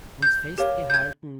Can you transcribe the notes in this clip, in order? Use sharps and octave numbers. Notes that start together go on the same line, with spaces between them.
G6
G4 A#4 C#5 F5
G6
G#6